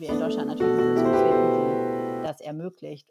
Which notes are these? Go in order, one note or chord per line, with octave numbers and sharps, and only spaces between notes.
A3 B3 D4
A3
A3
B2 F#4 A4
B2 F#4 A4
B2 E4 G4
C5
B2 G4 B4
B2 A4 C5